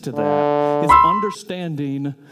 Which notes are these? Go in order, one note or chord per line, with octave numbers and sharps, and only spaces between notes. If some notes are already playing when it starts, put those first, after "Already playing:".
D3
B5 C6 E6